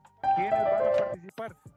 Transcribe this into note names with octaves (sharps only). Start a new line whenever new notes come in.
G5
E5
D5
C5
D5